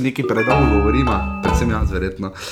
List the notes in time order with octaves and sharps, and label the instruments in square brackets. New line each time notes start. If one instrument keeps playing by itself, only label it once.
[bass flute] D#4 [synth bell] F#4
[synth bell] C#6 G#6 D7
[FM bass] C#2 [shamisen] F#3 C#4 D#5 [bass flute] D4 [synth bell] G#5 D#6 E7
[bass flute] G3 [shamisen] C#4 A4
[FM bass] E2 [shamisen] A4 B4